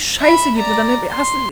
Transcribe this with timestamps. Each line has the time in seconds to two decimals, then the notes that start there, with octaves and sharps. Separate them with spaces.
0.20 E5 B5
0.55 D5 A#5
1.11 C6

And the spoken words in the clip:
Scheiße gibt und dann hast du,